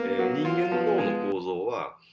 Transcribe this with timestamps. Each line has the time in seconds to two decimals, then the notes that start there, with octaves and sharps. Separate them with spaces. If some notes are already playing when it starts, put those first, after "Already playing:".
Already playing: A#3 B3
0.19 F#3
0.45 F4
0.72 F3 B3
0.98 G#3